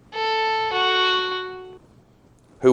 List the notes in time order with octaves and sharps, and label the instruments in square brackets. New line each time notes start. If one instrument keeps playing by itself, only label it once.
[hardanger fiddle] A4
F#4